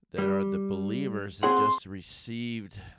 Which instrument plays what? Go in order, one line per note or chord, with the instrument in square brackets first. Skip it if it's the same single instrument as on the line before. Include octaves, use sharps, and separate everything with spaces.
[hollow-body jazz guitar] G3
[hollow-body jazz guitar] C4 G#4 F#5 [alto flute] C6